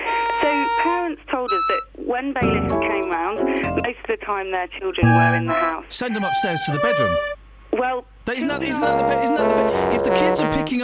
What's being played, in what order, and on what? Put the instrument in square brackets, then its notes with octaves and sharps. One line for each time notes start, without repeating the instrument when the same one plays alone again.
[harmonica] A#4
E6
[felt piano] E1 C2 F#3 A#3 D5 E6
E4 G4 A4 C#5 G#5 C#6
G#5
C4 C#4 E4 F#4 G#4 C#5
F1 D5 F5 C6 E7
[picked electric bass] A#2 [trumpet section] D5 G5 G#5
[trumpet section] C4 F4 E5
[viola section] G5
D5
[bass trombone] C2
[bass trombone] C#2 [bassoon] A#3
[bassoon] C#2 [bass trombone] A3
[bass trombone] F#2
F#3
D#3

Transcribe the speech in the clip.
So parents told us that when bailiffs came round, most of the time their children were in the house. Send them upstairs to the bedroom. Well, That, isn't that isn't that the isn't that the if the kids are picking